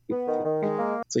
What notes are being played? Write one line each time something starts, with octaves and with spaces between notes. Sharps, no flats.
B3
D#3
D#3
G#3
A#3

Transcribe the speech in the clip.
two, two for three. So